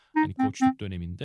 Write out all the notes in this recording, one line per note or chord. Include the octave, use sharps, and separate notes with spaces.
D#4
C4
C4